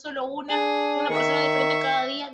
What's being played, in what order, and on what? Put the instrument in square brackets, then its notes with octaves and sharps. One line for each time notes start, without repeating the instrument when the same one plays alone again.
[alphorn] D4 [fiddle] G#4
[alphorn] D#3 [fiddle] E5 C#6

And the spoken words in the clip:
solo una, una persona diferente cada día.